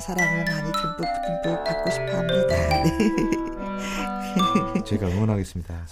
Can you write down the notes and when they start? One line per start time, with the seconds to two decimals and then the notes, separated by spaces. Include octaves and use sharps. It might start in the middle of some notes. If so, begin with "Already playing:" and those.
Already playing: E3
0.18 G3 B6
0.47 A6
0.60 D4
0.74 E6
1.02 C4 F5
1.23 D5
1.44 D2 D5
1.66 E5
1.87 C3 E5
2.08 D5
2.29 G3 C5
2.50 E5
2.71 E4 G5
3.13 B2
3.56 G3
3.97 B3
4.39 A2 D6
4.81 A2